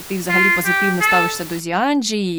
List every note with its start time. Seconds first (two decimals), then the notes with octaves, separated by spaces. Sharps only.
0.29 F4
0.65 G4
1.01 A4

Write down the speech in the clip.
ти взагалі позитивно ставишся до Зіанджі,